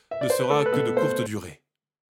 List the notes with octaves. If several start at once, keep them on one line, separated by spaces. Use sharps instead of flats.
E5
D5
C5
B4
A3 A4
B4
B2 A4
A3 C5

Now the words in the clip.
ne sera que de courte durée.